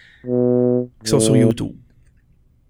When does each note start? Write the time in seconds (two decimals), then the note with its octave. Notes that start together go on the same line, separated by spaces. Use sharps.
0.26 B2
1.03 A2